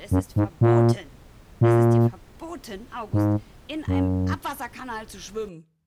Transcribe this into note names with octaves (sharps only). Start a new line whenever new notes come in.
F#2
G#2
A#2
A#2
G#2
F#2